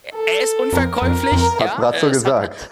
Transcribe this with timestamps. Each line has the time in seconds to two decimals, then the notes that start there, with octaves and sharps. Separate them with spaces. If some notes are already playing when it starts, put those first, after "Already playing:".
0.14 A4
0.73 F2 A#4
1.02 F2
1.32 F2